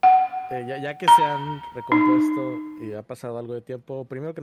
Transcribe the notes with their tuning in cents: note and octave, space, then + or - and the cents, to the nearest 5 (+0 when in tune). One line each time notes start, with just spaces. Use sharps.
F#5 +15
A#5 +15
D#4 -25